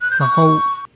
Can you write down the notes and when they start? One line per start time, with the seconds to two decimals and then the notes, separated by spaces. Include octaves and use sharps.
0.01 F#6
0.11 G6
0.21 C#6